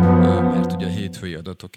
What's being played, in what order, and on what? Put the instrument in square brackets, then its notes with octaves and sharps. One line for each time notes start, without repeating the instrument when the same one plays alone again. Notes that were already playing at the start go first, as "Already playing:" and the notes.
Already playing: [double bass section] F#2 F3 B3